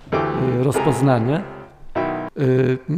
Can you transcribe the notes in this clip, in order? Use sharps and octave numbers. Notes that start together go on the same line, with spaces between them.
D2 E3 A3 G4 G5 D6
C#2 C3 G#4 A4 G#5 A#5
B1 D#3 E4 F#4 E5 G5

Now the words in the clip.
y, rozpoznanie. Y,